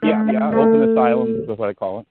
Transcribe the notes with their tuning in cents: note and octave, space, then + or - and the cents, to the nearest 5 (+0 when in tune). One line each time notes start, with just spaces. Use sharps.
A3 -25
A3 +35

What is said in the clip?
yeah, yeah. Open asylum is what I call it.